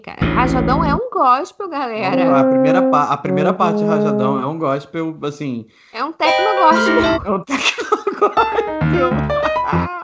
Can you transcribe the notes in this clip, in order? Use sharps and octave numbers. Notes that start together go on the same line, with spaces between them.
A1 D2 A2
C4
F#3
G#3
C5 D#5 G5 B5 D7
F#6
C5
A3 B5 C6 F6
D#4 E4 G4
E5 A5
A5
G#4
D#4
D#2
F4
D2
D5
D#5
B5
F2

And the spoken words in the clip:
cara. Rajadão é um gospel, galera. A primeira, a primeira parte de Rajadão é um gospel, assim. É um tecno gospel. É um tecno gospel.